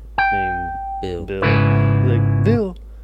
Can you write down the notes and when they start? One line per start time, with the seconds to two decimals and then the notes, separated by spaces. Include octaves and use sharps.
0.18 G5
1.42 G#2 C#3 E4 B4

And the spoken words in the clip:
named Bill. Bill. He's like Bill,